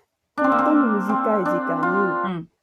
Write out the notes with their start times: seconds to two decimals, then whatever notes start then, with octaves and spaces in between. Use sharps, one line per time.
0.37 D4
0.44 C4
0.52 A#3
0.59 C4
1.09 C4
1.45 D4
1.83 F4